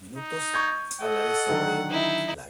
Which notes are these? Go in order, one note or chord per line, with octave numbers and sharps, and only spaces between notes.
D#4
C#6 G6 G#6
A4 D#5 F#5
D3 D#3 F#3
D#4 E4